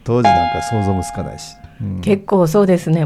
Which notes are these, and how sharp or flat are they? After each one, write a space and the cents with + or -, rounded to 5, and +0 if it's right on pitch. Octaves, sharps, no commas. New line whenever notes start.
F5 +0 G#5 -15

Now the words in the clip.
当時なんか想像もつかないし、うん、結構そうですね。